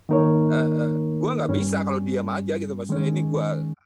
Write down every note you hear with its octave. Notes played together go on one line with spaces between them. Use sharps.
D#3 A#3 D#4 A#4 C#5
G2 G3 C#4
D#3 G#3 C#4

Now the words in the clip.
eh gue nggak bisa kalau diam aja gitu. Maksudnya ini gue